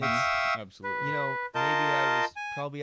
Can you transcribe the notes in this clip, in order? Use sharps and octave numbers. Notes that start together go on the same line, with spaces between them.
E5 F5 G5 C#6 D#6 E6
B4
F4 A#4 D#5 A5 G6
G#5